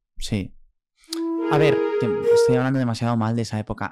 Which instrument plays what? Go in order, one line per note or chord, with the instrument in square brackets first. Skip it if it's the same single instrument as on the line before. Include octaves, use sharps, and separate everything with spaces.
[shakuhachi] E4
[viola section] G#4 A#4
[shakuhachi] A#4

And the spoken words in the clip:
Sí. A ver, que estoy hablando demasiado mal de esa época.